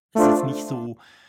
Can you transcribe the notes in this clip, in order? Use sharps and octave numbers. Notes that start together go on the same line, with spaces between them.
A3 D4 F4 C5